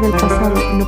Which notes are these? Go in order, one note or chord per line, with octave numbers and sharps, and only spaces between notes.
F3
G3
G#3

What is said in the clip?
del pasado no